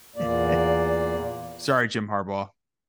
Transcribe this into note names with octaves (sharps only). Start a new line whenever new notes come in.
E2 A#2 A#3 D5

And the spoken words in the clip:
Sorry, Jim Harbaugh.